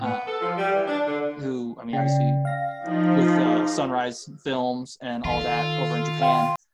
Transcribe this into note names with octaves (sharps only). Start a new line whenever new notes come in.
B3
A4
F3
G3
E3
D4
D3
C#3 D5 G5
F5 A#6
F3 D#4
G#4
D#3 F4 A4
F5 G5 C6